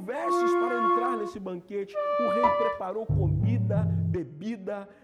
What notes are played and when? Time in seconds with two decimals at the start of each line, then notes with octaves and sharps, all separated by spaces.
0.23 F4 C#6
1.96 D5
2.43 B5
3.09 C2 G2 B2 D3
3.41 A2 F#3
3.75 G2 B2 E3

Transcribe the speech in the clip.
vestes para entrar nesse banquete. O rei preparou comida, bebida,